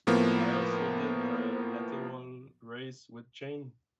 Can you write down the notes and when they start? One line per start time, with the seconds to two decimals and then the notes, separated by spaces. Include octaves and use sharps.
0.07 A2 F3 A#3 B3